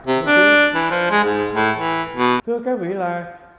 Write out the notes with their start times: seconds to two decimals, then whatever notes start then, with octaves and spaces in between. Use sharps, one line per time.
0.07 C3
0.27 D4
0.75 E3
0.91 F3
1.11 G#3
1.24 G#2
1.53 A2
1.77 E3
2.16 B2